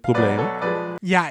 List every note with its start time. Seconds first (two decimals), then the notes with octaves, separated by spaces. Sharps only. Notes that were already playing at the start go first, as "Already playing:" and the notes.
0.04 F5
0.14 B1 B2 F#3 B4 D5
0.38 A4 C#5
0.62 F2 F3 G#3 B4 D5